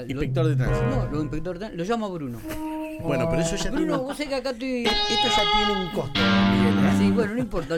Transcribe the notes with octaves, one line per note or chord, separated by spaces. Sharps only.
C3
F1 G#2 B2 D#3 G#3
D#4
E3
G#4
G2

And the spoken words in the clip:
lo- inspector de tránsito. No, los inspectores, lo llamo a Bruno. Bueno, pero eso ya tiene Bruno, un- vos que acá estoy... E- Esto ya tiene un costo, Miguel, ¿eh? Sí, bueno, no importa.